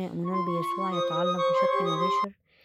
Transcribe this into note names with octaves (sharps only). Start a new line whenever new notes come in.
C#6
F4 C6
F4 C#6
C#6
F4
C#6
C5 D#6
C5 D#6
D#6
C5 C#6
C#5 C6
G4 C#6
D#6
G4
C6